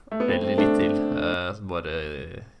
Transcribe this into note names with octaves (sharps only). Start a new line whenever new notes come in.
A3
B3
A3 C4
C4
A3 D4